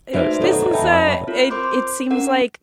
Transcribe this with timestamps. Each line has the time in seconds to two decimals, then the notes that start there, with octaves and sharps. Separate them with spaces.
0.13 D#4 F#4 B4 C5 D5 E5
0.40 A4 B4 C#5 D#5 F#5 A#5
0.73 C#5 D5 E5 G5 A5 B5
1.27 C4 F4 A#4
1.50 A#4 C5 C6 D6 G6
2.11 C#4 A#4 F#5